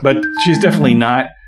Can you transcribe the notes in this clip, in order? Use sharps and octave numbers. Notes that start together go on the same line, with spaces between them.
D#4
G6
A5
G#3
F3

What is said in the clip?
But she's definitely not